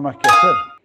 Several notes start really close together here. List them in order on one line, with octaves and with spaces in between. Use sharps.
G#5 D#6 F5